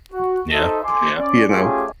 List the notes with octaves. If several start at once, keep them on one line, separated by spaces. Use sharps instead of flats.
F#4
D#4 A4 C5 D#5 E5
G#5 C6 D6
C#4 D5
A3 C#4 F4 G4 G#4 D6